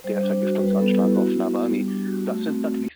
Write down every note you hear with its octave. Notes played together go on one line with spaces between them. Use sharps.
G3 C5
D4
F#4
G3 B4
B3 A4
E4 G4
F#4
F#4
B3
G3 G4
D4
F#4
A3
C4
F#4